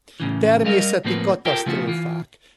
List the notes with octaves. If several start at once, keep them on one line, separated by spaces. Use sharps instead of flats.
A2 C#3 E3
G3 A#4 D#5 F5
A2 F3 A3 A#3 C4 B4
F4 G4 A4 A#4 G5
C#3 F3 A3 B3 F4 F#4
E3 F4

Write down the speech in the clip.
természeti katasztrófák,